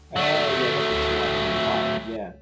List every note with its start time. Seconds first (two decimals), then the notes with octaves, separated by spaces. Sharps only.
0.16 F#3 A3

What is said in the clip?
Uh, yeah, that's because why my wife. Yeah.